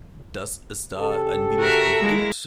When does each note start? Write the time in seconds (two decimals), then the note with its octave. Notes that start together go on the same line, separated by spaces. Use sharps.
0.97 C#3 G4 A4
1.59 F#4 A#4 E5
2.00 G#3 A#3 E4